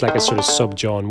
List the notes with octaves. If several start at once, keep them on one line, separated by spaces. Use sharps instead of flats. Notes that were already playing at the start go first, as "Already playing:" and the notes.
D#3
A3
C4
D4
D3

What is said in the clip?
like a sort of sub John